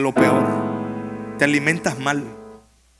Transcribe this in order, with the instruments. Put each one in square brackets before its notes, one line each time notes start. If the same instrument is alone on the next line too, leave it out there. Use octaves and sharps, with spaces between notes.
[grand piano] A2 D#3 G#3 A3 B3 E4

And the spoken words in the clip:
lo peor. Te alimentas mal.